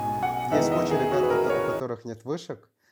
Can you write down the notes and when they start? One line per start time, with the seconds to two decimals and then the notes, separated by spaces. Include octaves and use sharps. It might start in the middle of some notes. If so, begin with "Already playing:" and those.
Already playing: B1 B2 G#3 D#4 G#5
0.23 F#5
0.51 E2 D#3 G#3 B3 D#4 E5
0.72 D#5
0.91 G#4
1.11 F#4
1.23 B4
1.30 A#4
1.50 C#5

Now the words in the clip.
Есть куча ребят, у которых нет вышек,